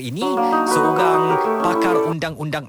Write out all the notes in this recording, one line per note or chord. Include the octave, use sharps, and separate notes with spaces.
F#3
A#3 D4
D#4
F#4 B4
D#4
F#4 B4 D5
D#4
G4 A#4 C#5
A3
C#4 E4
E4
A4 D5